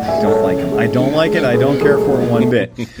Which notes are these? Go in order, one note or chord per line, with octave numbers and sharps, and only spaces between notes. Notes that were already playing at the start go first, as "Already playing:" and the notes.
Already playing: A2 D5 F#5
E5 G#5
G#3
A4 C#5
C#3
G#3
D3
G#3
B2 G#4 B4
F#3 A3 G#4
B2
A3